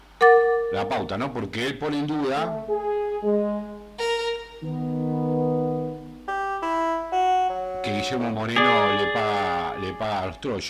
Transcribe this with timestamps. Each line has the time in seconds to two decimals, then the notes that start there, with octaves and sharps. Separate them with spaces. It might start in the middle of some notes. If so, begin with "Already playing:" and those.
0.21 A#4 F#5 D6 A6
2.35 A3
2.69 G#4
3.23 G#3
3.99 A#4
4.63 D#3 B3
6.28 G4
6.62 E4
7.12 F#4
7.49 F#3
8.19 A2
8.56 G#4 D5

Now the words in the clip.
la pauta, ¿no? Porque él pone en duda que Guillermo Moreno le paga, le paga a los trolls.